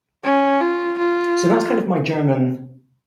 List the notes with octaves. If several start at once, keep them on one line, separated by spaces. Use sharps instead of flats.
C#4
F4
F4